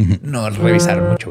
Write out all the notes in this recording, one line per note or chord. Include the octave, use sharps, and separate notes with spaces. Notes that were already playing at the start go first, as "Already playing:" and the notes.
F3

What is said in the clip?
no revisaron mucho.